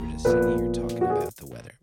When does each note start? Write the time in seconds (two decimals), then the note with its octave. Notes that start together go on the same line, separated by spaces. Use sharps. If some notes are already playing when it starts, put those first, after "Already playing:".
Already playing: D#2
0.25 A#2 F3 B3 B4
1.01 F#4
1.10 G#4